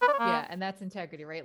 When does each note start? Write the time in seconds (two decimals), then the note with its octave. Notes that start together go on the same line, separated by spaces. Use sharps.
0.02 B4
0.08 D5
0.13 C#5
0.19 A#3